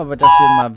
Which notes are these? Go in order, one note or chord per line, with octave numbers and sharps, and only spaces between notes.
G#5 B5